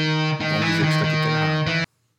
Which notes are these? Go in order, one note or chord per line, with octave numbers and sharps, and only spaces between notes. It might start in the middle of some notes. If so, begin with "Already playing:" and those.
Already playing: D#3
D#3
E3
D#3
D#3
E3